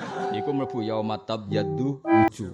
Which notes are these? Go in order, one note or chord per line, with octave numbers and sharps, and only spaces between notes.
G4 F#5
D#3 G4
E4 D#5 G5